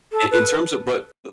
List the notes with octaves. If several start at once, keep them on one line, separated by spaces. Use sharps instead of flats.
A4
B4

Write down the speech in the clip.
in, in terms of but